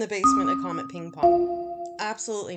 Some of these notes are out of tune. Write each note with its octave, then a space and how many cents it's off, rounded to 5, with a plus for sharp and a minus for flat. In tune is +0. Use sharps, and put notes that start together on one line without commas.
C#4 -40 D#6 +0
F4 +0 F5 -25